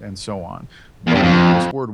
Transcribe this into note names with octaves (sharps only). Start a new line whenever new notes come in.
E2
G2
F2